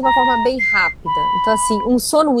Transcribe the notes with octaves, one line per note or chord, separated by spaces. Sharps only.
A#5
C7
B5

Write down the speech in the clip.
uma forma bem rápida. Então, assim, um sono